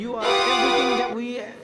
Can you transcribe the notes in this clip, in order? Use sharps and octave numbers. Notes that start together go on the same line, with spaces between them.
F4 G4 B4 F#5 D6 D#6